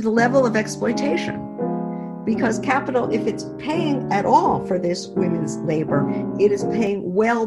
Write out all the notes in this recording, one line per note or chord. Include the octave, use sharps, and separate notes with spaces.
D#2 D3 G3
E3 G#3 C#4
F3 G#3 B3
C#2 B2 G3
C#2 C3 D#3
D3 F#3 A3
A#2 G3 A#3
C3 E3 A3
C2 B2 G#3 C#4
C#2 C#3 F3 A#3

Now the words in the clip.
the level of exploitation. Because capital, if it's paying at all for this women's labor, it is paying well